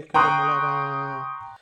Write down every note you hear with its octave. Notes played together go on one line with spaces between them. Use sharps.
G5 A#5 C6 C#6 D#6 F#6